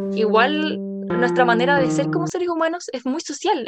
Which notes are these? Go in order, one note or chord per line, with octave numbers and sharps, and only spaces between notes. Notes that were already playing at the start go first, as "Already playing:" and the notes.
Already playing: G3
F3
D#3